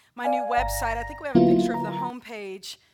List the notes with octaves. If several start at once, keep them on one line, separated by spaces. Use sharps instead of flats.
D5 F5 G#5
G1 A#5 A#6
D3 F#3 A#3 B3 E4 F4
A#5